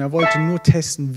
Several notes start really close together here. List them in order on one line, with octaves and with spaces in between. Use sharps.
C#6 E5 A5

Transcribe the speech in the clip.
er wollte nur testen,